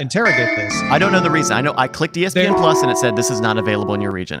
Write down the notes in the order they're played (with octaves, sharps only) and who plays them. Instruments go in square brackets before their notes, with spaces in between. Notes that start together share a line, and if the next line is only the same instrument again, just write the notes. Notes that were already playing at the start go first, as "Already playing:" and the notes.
[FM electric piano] D#4 E4 [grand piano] A6 C7 C#7
[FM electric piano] F#2 B6 [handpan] D3 A3 C4 [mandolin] D6
[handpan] C3 F#3 [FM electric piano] F4 [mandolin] A4
[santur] E4 F#4 A#5